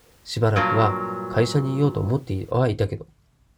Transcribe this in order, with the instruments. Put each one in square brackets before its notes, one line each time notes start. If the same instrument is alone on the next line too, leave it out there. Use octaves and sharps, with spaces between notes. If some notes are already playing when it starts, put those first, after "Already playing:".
[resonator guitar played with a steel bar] G2 A#2 F#3